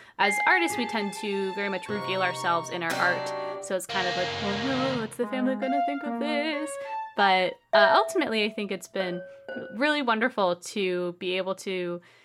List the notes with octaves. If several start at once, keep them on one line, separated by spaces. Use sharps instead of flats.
G#4 G#5 C7
G4 G#4 A5
C3 A#3 D#4 C#6
C3 F#3 D4 D#4
C#2 A#3
G#3
F5
A#3
C#5
A5
A#5
E5
C#5
C5